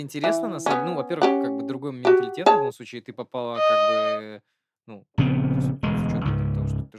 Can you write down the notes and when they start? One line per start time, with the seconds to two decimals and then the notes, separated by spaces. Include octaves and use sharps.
0.24 E3
0.66 B3 C#4
1.22 C#4 G4 F#5
2.05 F#4 G4
2.46 G#4 C#5 A5
3.57 D#5
5.18 A#1 C#3 B3 C4
5.83 E1 D2 G#3
6.25 C#2 G#2